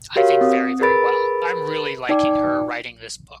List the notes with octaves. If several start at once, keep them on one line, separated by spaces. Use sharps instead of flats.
F#4 G4 A#4 C#5 F5
C4 D#6
G#4 A#4 B4 B5 A6 D7
D#4 D5 G5 D6